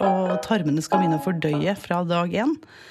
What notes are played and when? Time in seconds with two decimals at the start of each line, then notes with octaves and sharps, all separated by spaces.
0.02 C#5 D#5 G5
0.26 B4 D#5
0.92 C#4 E4 G#5
1.53 D3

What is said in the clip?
og tarmene skal begynne å fordøye fra dag én.